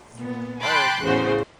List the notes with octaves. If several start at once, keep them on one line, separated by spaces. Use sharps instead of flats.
A#2 B3
G5 A5 B5 C6 D6 F#6
A1 E2 C#3 F#4 C5